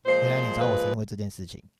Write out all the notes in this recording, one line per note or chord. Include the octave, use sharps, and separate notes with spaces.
A#2 F3 G#3 C5
B4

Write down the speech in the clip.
原来你找我是因为这件事情。